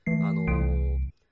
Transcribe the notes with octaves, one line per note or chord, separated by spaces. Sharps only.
E3 A3 C7
C2 D7